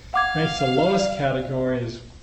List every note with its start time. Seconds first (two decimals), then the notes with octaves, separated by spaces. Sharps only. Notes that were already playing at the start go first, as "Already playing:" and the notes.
0.14 F5 F#5 D6 G#6
0.99 D5